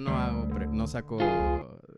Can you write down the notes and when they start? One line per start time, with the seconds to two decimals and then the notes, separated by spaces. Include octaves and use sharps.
0.08 D2 G3
0.51 D3
1.20 F4 G#4
1.39 C#2